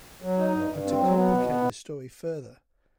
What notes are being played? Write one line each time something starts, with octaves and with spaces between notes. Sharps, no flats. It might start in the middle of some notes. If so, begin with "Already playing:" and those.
F#3
D#4
G2
G2
C4
F#3
B3
B2
B3